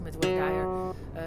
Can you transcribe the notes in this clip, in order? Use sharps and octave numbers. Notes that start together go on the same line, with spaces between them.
F#3